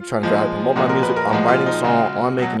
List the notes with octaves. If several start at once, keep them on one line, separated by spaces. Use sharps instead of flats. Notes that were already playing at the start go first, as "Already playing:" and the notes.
Already playing: F4
A#2 F3 G#3
A#2 F3 G#3 F#4
A#4
B4
A#4
A#2 F3 G#3 F#4
F4
D#4
C#3 G#3 F#4
B2 F#3